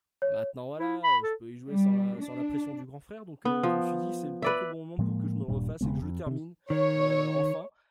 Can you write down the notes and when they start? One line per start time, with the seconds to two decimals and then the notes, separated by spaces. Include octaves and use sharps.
0.22 C#5
0.79 E4
1.04 B5
1.23 A4
1.70 G3
2.21 D4
3.45 B3
3.63 F3
4.42 B4 D5 E5
4.99 A2 F3 G#3 A#3
5.48 D#1 G2 A#2 G3
5.81 E1 C#3 G#3 B3
6.02 F2
6.26 C3
6.70 D#3 C#5